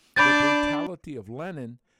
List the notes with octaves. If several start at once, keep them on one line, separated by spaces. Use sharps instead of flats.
D4 D5 B5 G6 A6